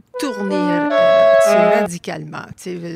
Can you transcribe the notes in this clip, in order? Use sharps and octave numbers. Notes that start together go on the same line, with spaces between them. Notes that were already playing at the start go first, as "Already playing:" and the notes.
B4
D4
C#5 E5
G#3